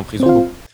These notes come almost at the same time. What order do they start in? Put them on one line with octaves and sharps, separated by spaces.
C4 C5 F4 F5